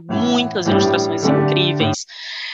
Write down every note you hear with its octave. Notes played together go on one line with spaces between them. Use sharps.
A2 E3 B3
A2 E3 G3 D4
D3 A3 D4 G4
A2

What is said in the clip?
Muitas ilustrações incríveis.